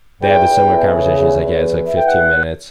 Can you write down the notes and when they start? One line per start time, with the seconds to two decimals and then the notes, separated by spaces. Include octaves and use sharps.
0.22 E2 G5
0.45 E2
0.68 E3
0.91 C#3
1.14 E2
1.37 E2
1.60 E3
1.83 E3
1.96 G5
2.06 E2 F#5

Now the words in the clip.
they had this similar conversation. He's like, yeah, it's like 15 minutes.